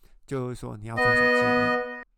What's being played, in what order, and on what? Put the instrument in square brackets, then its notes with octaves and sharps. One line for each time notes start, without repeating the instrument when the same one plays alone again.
[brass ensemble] B3 [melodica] D#5